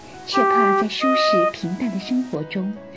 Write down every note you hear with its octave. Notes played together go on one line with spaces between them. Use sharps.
G4
D#5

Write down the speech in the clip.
却怕在舒适平淡的生活中，